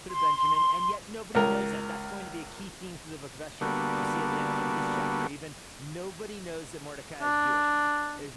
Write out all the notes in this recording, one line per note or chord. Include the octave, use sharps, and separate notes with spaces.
C6
C#2 A#4
D3 G3 A#3 B3 F#4 A4
D4